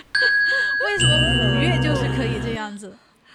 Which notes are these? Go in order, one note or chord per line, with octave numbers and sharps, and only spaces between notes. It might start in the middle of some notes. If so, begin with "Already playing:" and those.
G6 G#6
C2 B2 A#3 F7 F#7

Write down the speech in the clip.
为什么五月就是可以这样子？